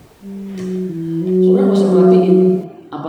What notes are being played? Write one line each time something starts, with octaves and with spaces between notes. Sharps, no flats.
G3
F#3
E3
F#3
G3
F#3
F#3